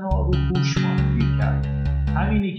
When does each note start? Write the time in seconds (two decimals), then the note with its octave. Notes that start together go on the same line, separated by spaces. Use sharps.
0.11 C#2
0.33 C#3
0.55 C#3
0.76 C#3 F#3
0.98 C#2
1.20 C#3
1.42 C#2
1.63 C#2
1.85 C#2
2.07 C#2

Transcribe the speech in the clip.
رو هوش ما گیر کردیم. همینی